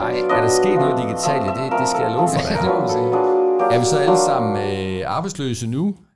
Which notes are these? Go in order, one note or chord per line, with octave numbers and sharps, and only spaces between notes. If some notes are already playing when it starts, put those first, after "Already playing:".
Already playing: F#3 B3 D4 F4 D5
F#3 B3 D4 F4 D#5
F3 A3 C4
F3 A3 C4 E5
E5
F3 A3 C4 A#4
A4
F3 A3 C4 G#4
A#4
F#3 A#3 D4 F4 B4
A4
F#3 A#3 D4 F4 G#4
F#3 A#3 D4 F4 G4
F#3 A#3 D4 F4